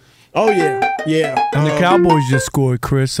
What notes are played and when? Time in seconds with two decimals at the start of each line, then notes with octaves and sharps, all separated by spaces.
0.47 G5
0.60 G4
0.82 G5
0.99 D#5
1.24 E5
1.37 G#5
1.52 B4
1.69 C#5
1.90 F4
2.09 A#5
2.33 C5